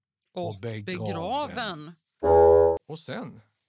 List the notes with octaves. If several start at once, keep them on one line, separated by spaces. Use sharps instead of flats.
E2